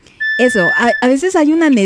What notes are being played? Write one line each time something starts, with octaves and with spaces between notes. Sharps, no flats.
A6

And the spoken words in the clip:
Eso, a, a veces hay una,